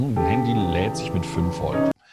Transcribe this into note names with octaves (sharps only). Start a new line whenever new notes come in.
C#3 G4 A4
E2
E3
E2
C3 C#4 D#4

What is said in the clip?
Ein Handy lädt sich mit 5 Volt.